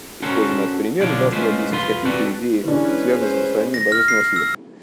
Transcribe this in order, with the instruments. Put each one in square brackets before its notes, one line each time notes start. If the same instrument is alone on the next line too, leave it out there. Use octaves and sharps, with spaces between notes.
[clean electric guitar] C#4 F#4 A4 A#4 C5
B1 D3 F3 D4 C#5 D5
G#3 A3 C#4 F4 B4 C5
C2 F2 F4 B4 C6
C4 F#4 A4 B4 D5
[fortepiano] E3 D4 [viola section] G#3 C#4 B4
[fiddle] C5
[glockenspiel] A#6
F6
C7
E6